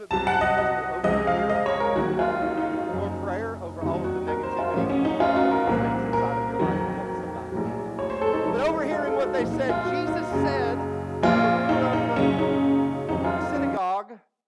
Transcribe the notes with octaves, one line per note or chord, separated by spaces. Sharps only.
C2 C3 F#3 A5
F#5
D#5
D#5
C#2 C3 F3 D#5
F5
D#5
C#5
A#4
D#2 D#3 F#3 F#4
F4
D#4
D#4
D#4
F#1 F#2 F3
F1 D#2 D#3 F#3 D#4
F#4
A#4
C5
F4
A1 A2 F3 C#4
C#4
D#4
F4
F#4
A#4
C2 A#2 F3 A#4
A#4
F2 D#3 F#3
A#1 A2 F#3
C#5
C5
A4
D#4
C#2 C3 F3 D#4
D#4
F4
A4
F#4
C2 A#2 F3 D#4
D#4
F4
F#4
D#4
F#1 F#2 C#3 F#3
A#1 A#2 F3 F4
D#4
D#4
F#1 F#2 C#3 F#3 C#4
D#4
F1 F2 D#3 F#3 D#4
F4
D#4
C#4